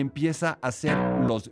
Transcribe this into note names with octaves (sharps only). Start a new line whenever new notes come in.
B1